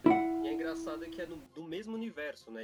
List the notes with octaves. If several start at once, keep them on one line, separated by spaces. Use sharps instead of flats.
E4 F#5